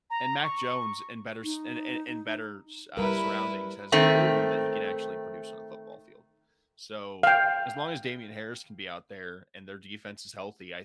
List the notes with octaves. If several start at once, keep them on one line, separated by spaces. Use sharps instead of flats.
A#5
C#6
D#4
G3 E4 A#4 B4
D#3 A3 C4
F5 G5